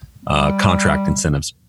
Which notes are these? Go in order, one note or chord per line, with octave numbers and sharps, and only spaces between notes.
G3